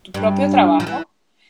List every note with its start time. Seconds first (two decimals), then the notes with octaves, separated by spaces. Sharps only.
0.14 G2
0.80 F3
0.87 E3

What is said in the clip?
propio trabajo